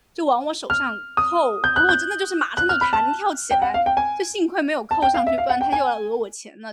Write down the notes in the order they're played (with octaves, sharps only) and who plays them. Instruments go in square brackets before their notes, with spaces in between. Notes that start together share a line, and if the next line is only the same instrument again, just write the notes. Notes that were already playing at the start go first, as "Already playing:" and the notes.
[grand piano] F6
D#6
G6
F#6
G6
F#6
F6
B5
A5
G5
F#5
F5
G5
G#5
A5
G5
F5
E5
F5
F#5
G5
G#5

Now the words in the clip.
就往我手上扣，然后我真的就是马上就弹跳起来，就幸亏没有扣上去，不然他就要讹我钱了。